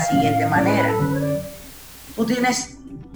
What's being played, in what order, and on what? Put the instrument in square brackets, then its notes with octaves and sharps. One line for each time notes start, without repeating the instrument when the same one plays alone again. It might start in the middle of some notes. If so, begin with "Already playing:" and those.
Already playing: [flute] F5
[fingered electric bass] A2 F#3 C#4
[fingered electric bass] A2 F#3 C#4 [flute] D5
[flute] B4
B4
A4
[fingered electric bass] F#2 D3 F#3 C#4 [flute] B4
[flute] B4
C#5
D5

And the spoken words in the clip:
siguiente manera. Tú tienes